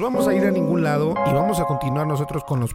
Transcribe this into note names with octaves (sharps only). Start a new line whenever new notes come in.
G3 G#3 C4 B4 C#5
C#5 F5 G#5 C6